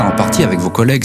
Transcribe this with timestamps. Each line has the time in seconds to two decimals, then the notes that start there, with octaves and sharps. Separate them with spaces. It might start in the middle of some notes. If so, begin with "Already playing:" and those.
Already playing: B1
0.09 A3
0.25 G1